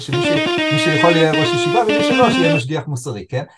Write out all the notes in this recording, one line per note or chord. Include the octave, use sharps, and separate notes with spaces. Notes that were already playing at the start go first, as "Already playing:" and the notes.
F4
D4
D#4
F4
D#4
D#4
F4
D4
D4
C4
A#3
C4
D4